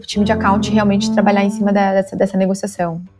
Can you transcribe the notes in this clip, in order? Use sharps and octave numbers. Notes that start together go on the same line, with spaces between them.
F2 C3 A3
G#3
A3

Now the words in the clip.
time de account realmente trabalhar em cima da, dessa, dessa negociação.